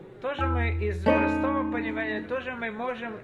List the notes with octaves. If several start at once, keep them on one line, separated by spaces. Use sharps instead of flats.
E2 E6
A3 C#4 D#4 C5 C#5 D#5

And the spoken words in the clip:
тоже мы из простого понимания тоже мы можем